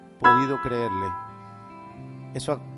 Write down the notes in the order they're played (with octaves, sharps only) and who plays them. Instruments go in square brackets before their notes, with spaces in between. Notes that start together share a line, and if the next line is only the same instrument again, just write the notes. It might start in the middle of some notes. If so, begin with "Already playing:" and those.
[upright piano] B5 E6 G#6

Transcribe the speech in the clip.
podido creerle, eso